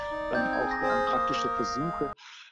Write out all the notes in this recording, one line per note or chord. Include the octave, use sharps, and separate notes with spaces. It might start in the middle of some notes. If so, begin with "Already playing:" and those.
Already playing: D5 A#5
D#4
C4 G6
G6
G#6
G#4
A#6
C5
F6
A#3 D#6
A#4
F5
G#3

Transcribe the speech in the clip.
dann auch ähm, praktische Versuche.